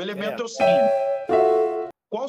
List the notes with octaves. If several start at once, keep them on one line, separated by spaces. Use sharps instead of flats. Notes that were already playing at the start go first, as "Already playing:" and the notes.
C#5 E5 G5 D#7
F4 F#4 A4 E5